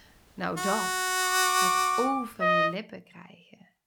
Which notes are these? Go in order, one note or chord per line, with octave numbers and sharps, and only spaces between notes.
F#4
D6
D#5